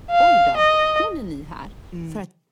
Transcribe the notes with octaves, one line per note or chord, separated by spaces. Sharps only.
F5
D#5